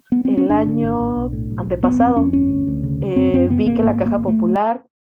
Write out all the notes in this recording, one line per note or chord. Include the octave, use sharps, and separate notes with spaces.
B3
C4
C#4
G#1 D4
D3
G#1
G#1
B1
A2
B1
B1
G1 B3
F2 C4
F2 C#4
G1 C#4
D2
D2
C#3
C#3
F#2 C4
F#2 C4
C#3 B3
G#1 A#3
G#2 A#3
G#1
A#3
G#1
A3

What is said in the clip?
el año antepasado eh, vi que la Caja Popular